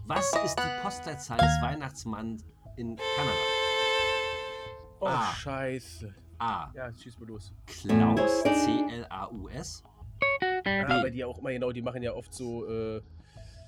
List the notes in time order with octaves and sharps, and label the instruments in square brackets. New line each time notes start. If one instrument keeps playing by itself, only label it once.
[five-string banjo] C#5
E3 D#5
[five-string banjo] B3 [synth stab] F#6
[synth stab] D#2 G#6 [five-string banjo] F5 A#5
[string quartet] A4 C5
[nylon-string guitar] E2 A2
E4 G#4 C5 C#5
D4 D#4 G#4 D5
[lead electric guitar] C#5
F#4
G3
F5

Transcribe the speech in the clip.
Was ist die Postleitzahl des Weihnachtsmanns in Kanada? Oh, Ah. scheiße. A. Ja, schieß mal los. Klaus, C-L-A-U-S. Ah, bei dir auch immer genau, die machen ja oft so, äh.